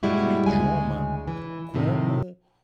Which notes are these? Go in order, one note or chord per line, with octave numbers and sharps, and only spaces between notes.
G2 A#2 G3 G#3 E4 F#4
D2 C#3 G#3 G#5
E3
F2 A2 C3 D#3